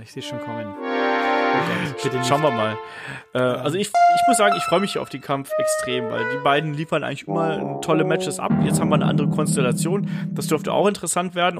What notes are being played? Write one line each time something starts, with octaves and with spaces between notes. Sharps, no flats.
D4
C4 D4 F4 G4 A#4 C#5
F4 A4
F5
E6
D#5
A4
B4
G2
C#2
F#3
D#3 E3 G3 A#3